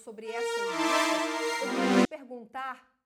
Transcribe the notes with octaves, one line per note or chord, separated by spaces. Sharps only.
A#4
D#4 E4 E5 A5 C6 D6
A#4 C7
G3 B3 C4 F4